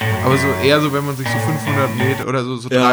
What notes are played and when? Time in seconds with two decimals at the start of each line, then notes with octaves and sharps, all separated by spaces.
0.01 A2
0.11 F#2
0.31 F#2
1.26 A#2
1.33 A2
1.67 A2
2.00 A2